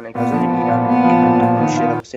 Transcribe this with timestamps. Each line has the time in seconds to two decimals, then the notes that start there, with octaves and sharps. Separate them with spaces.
0.15 A#2 B3
0.32 F3
0.51 A#2 B3
0.68 A#2
0.86 A#2 B3
1.04 F3
1.22 A#2
1.40 A#2
1.57 D#3 B3
1.76 F4